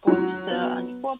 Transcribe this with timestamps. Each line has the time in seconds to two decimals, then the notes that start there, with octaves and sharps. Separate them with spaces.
0.07 F#3
0.50 B3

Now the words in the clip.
puķis, neko